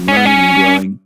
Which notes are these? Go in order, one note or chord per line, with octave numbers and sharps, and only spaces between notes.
C#4
B3
C#4